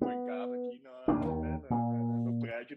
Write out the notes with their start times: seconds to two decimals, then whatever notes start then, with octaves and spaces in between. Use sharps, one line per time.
0.01 B3
1.08 A#1 D#2 A2 D4
1.25 D#2 D#3
1.70 A#2